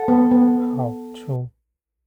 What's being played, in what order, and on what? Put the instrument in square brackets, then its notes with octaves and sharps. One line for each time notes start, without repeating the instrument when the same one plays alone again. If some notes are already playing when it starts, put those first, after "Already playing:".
Already playing: [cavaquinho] A4 F#5
[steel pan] B3
B3